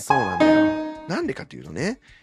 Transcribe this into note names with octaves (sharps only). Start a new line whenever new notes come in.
G#5
D#4